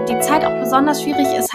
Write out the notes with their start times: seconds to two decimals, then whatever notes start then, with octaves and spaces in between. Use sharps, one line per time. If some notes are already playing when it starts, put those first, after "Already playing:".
Already playing: E3 A3 F#4 B4 C#5
0.10 F#5
0.20 E5
0.32 F#5
0.43 E5
1.13 A2 A3 F#4 F#5
1.24 E5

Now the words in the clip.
die Zeit auch besonders schwierig ist,